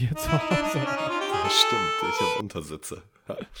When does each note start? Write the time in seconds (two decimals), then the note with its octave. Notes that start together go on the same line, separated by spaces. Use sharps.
0.15 D#4
0.27 E4
0.39 D#4
0.50 D4
0.62 D#4
0.74 D4
0.86 C#4
0.97 D#4
1.09 F4
1.21 G4
1.32 G#4
1.44 A4
2.02 A#4
2.17 B4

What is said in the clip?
dir zu Hause. Das stimmt, ich habe Untersitze.